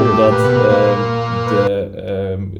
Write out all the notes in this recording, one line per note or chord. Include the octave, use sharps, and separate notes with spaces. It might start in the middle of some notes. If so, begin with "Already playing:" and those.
Already playing: A2 G4
A#2 B4
B2
A#2
A#2 A#3
A#3
B4